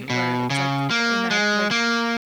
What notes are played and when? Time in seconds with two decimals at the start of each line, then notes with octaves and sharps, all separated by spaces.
0.10 B2
0.50 C#3
0.91 A#3
1.31 G#3
1.71 A#3